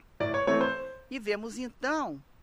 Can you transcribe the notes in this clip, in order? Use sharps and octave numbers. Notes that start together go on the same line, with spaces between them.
A2 D5
C#5
E3 A3 C4 C#5
C5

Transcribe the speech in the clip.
E vemos então,